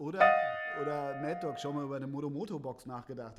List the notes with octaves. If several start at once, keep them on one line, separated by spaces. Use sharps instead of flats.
D#5 F5 F#5 D#6 A6 D#7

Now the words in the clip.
Oder, oder Mad Dog, schon mal über eine Moto-Moto-Box nachgedacht.